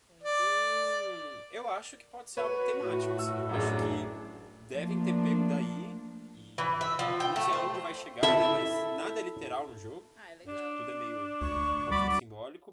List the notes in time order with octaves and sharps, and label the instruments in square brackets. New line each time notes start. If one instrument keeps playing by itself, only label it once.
[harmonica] D5
[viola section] F#4 [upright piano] B4 C#5
[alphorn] A2
[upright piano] E6
[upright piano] A1 F#2 [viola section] D4 G#4
[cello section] F3 A3 A#3 D4
[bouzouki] E3
E5
F3
G5
A3
C5
[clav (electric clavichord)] E4 A4 [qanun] E5
[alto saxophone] D4
[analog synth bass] D2 [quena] C#6
[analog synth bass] G3 [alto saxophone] F#4 [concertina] D5 B5 D6